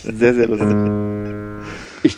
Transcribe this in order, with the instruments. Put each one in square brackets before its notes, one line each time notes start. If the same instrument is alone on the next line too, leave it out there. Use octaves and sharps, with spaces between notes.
[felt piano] G#2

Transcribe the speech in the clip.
sehr, sehr lustig. Ich